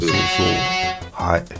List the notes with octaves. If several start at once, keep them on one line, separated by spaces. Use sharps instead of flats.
F#4 C#5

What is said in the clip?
そうそうはい。